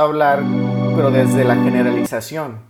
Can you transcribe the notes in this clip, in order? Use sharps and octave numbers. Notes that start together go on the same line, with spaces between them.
B2 G3 B3 D4 C#6
A5
A5